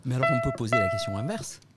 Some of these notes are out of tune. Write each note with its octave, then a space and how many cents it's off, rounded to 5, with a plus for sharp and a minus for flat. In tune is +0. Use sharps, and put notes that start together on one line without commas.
E5 +20
E5 +20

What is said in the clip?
Mais alors on peut poser la question inverse.